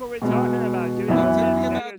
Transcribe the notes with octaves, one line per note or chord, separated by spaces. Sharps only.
B2 G#3 B3
F#2 E3 B3 E4